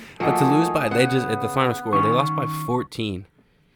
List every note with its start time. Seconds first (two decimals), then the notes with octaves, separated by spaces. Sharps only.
0.20 F3 A3 A#3 D#4 F#4 G#4 G#5
0.91 C#3 B3 F#5
1.93 D#3 C#4 C#6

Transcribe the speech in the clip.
But to lose by they just at the final score they lost by 14.